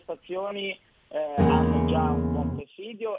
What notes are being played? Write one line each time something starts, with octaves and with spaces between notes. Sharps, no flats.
E2 C#3 G#3 A#3